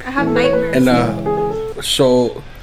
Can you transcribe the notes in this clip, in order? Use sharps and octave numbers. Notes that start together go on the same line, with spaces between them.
A2 E3 A3
A4
B4
C#5
B4
C#3 E3 G#3 C#4
G#4
G#4
A4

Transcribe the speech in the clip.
I have nightmares. And uh, so